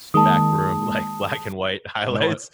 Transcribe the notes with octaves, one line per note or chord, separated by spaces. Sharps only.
D#3 G#3 A#3 A5 D#6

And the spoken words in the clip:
back room like black and white highlights.